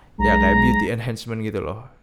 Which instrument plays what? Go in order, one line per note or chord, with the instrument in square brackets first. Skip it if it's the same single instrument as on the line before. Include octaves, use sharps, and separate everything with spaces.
[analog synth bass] B1 [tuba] G#3 [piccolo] A#5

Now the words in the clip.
ya kayak beauty enhancement gitu loh.